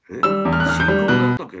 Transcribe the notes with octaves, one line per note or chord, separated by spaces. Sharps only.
G3 E6
E2
F6
F#6
E2 F6
G6
G3
B2 F#6